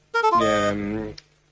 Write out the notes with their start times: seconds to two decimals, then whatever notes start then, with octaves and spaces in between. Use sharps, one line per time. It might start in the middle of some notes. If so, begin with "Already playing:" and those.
0.14 A#4
0.23 A4
0.32 F4
0.40 D#5